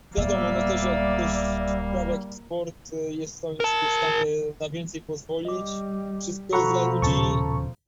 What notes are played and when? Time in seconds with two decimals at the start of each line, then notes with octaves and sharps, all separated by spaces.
0.17 D1 G3 A#3 B3 D5 E5
3.60 A#4 A5
5.45 G3 D#5 D6
6.53 B2 F3 F#4 A4 F#5 A#5 B5 C#6
7.02 D#1 C#3 A5 C#6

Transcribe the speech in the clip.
wiadomo, no też jak ktoś sprawia jakiś sport, y, jest sobie w stanie na więcej pozwolić. Wszystko jest dla ludzi.